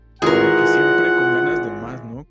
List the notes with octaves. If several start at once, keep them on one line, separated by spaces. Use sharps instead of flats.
G#1 E3 F4 F#4 G#4 A#4 F#5